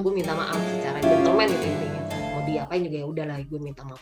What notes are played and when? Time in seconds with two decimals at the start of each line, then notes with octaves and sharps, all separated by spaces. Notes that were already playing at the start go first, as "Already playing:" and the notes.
0.19 G3 A#4
0.52 A2 F#3 G#3 F4 D#5 A5
1.02 B2 F#3 C#4 E4 F4 G4
1.48 A#3 F#4 G#4 B4 C5
1.62 G2 E3
2.10 D2 D#5 F5 A5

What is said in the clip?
gue minta maaf secara gentleman gitu intinya mau diapain juga ya udahlah gue minta maaf